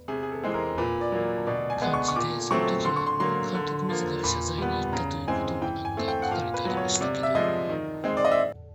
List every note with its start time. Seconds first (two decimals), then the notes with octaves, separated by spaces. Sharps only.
0.08 C3 G#4
0.23 G#4
0.32 A4
0.43 E3 G#3 C4
0.54 A#4
0.78 A#2 B4
1.01 D5
1.12 F#3 A#3
1.47 B2 D5
1.70 G#5
1.82 G#3 B3
1.94 C#6
2.08 C#6
2.16 A#2 D6
2.51 F#3 A3 C4 C#6
2.85 D3 C6
2.96 C#6
3.06 C6
3.20 F#3 A#3 C6
3.55 D3
3.89 F3 A#3
4.23 A#2 B5
4.58 G3 B3
4.93 C#3 A#5
5.27 E3 G#3 C4 G#5
5.62 E3 G5
5.85 G#5
5.97 A3 C4
6.08 G5
6.22 F#5
6.31 A#2 F5
6.54 B4
6.65 F#3 B3
6.77 C#5
7.00 C3 D5
7.23 E5
7.35 F3 G#3 D#5
7.69 D#3
8.04 G#3 C4
8.17 D5
8.25 D#5
8.32 E5